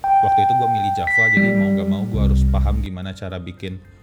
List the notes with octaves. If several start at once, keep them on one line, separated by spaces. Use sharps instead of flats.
G5
B6
G3
C2